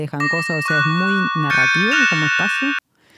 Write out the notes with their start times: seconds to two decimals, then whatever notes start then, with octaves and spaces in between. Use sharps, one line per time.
0.20 D6 A#6
0.65 C#6 F#6
1.50 F6 G6 A6 C#7 D#7
1.92 F6 F#6 A#6 E7 F7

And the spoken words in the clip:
dejan cosas. O sea, es muy narrativo como espacio.